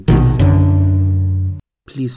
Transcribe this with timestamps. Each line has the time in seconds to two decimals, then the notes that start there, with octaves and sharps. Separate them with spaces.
0.08 A#1 B2 D#3
0.39 F#2 D3